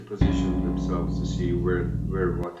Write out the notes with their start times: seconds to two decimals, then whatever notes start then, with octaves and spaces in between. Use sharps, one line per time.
0.21 D#1 A#1 F#3 C#4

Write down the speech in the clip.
position themselves to see where, where, what,